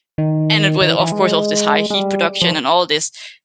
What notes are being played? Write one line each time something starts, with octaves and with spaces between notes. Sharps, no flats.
D#3
D#3
E3
E3
G#3
G#3
G3
F3